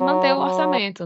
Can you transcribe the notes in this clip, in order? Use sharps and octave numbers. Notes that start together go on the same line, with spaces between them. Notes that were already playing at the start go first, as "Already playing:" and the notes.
Already playing: F#3
F#3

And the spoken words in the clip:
manter o orçamento,